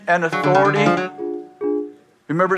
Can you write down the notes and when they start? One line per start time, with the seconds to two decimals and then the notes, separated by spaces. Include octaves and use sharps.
0.32 F#3 D4 G#4 D5 F5 G#5
0.43 D3
0.55 C#3
0.65 D3
0.75 D3 D4 G#4 D5 F5 G#5
0.86 F3
0.97 F#3
1.18 D4 F4 G#4
1.61 D4 F4 G#4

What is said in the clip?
and authority? Remember,